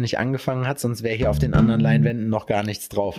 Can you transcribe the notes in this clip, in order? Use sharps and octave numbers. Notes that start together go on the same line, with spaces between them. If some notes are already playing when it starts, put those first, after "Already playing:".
D2
D3 A3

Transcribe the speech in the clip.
nicht angefangen hat, sonst wäre hier auf den anderen Leinwänden noch gar nichts drauf.